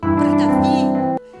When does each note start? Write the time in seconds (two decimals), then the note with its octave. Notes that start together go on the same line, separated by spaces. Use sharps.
0.03 G2 E3 E4
0.17 D4
0.33 D4
0.49 G2 E3 C4
0.95 E3 C4